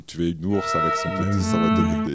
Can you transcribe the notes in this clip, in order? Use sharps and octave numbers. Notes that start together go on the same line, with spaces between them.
A#4 E5
A3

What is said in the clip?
de tuer une ours avec son bah petit, ça aurait été